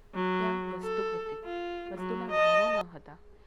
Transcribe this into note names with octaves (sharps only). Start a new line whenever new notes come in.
F#3
A4
F4
F#3
D#5 A5